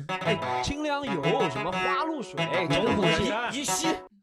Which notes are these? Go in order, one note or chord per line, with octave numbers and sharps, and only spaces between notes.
F#3
F#3
E3
B2
C#3
E3
F#3
G#3
F#3
E3
B2
E3
C#3
E3
F#3
F#3